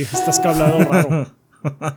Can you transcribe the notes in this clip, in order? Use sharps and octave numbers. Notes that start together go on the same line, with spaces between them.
E3 F#4
F#4
E3
E4
E4